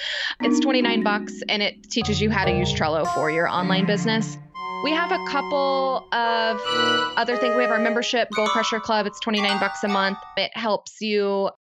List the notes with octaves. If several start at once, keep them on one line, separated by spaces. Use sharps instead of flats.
B3 D4 D#4 A#4
F#3 G#3 A3 C#4 F#4
A#6
F2 D3
D#2 C#3 G3 A#4 D5 G5
A2
F4
D3 F3
F#3 C6
B4 D5
A#2 D#3 B4 B5 D6 E6 F#6
G#4 D#5
C6 D#6 F#6 C#7 D7
D5 B5 C#6 D6 E6
C6
G5 A5 C#6 D6 B6 C7
A#5 D#6 F#6 G6 F7
F#5 A5 D6 D#6 A#6